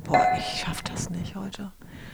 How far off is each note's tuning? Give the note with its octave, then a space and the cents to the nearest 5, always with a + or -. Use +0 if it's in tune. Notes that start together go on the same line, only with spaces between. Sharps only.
F#5 -20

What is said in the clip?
boah, ich schaffe das nicht heute.